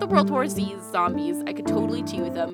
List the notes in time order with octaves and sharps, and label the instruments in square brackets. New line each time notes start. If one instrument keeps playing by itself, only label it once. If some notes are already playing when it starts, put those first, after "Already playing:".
Already playing: [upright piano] A2 A3
[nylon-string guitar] G3
G3
A3
C4
D4
[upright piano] G2 E3 A3 E4
[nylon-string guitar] C4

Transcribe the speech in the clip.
the World War Z zombies, I could totally tea with them